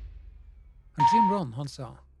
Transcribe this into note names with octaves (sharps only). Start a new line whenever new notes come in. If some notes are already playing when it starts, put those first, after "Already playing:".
A#5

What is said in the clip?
Jim Ron han sa